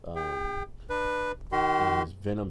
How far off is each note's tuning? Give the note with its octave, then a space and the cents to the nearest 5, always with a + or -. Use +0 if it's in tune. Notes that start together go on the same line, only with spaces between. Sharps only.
G#4 -45 G5 +0
D4 +30 B4 +0
D#3 +0 F#4 +45 C6 -25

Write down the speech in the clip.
um, in his Venom